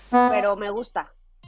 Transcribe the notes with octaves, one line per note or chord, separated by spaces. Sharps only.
B3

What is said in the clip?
pero me gusta.